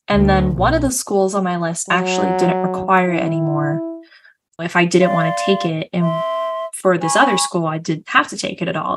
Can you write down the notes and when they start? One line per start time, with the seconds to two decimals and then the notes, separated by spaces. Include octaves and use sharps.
0.13 D2
0.57 B1
1.89 F#3
3.08 E4
4.99 D5 F5 C6
6.00 E5 C6
7.03 G#5 B5 C#6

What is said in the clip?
And then one of the schools on my list actually didn't require it anymore if I didn't want to take it and for this other school, I didn't have to take it at all.